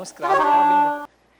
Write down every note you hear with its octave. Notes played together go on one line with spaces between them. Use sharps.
F4
G4
C#5
D#4
D4